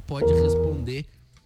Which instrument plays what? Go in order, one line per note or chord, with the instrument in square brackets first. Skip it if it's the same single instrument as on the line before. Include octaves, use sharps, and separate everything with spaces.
[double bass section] E2 [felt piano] A#4